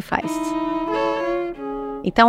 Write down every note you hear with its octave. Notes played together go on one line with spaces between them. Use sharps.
D#4 E4
A4 C#5
F4
C#4 G#4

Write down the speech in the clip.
faz. Então,